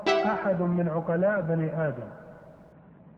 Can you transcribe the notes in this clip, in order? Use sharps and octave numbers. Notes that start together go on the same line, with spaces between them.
E4 G4 E5 F#5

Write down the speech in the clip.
أحد من عقلاء بني آدم.